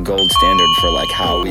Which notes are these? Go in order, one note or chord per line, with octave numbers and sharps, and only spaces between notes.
G7
C#6
F#7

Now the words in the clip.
gold standard for like how we